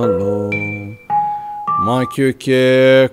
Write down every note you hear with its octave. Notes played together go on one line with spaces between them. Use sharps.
B4
D7
G#5
D6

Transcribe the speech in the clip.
Makyuke